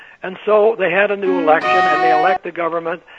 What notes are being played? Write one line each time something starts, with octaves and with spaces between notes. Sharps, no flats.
C#4
F#4 D#5
F#4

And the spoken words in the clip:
and so they had a new election and they elect a government